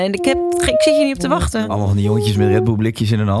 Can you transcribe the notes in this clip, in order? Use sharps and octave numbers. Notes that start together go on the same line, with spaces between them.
F4
D#5
F3
G#2
G#4
F#4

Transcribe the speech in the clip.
En ik, heb, ik zit hier niet op te wachten. Allemaal van die jongetjes met Red Bull blikjes in hun hand.